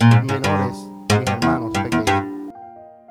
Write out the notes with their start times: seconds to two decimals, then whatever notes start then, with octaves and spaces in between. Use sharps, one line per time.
0.01 A#2
0.11 G#2
0.29 G#2
0.44 G2
1.10 G#2
1.27 G2
1.42 E2
1.75 G2
1.92 E2
2.07 G2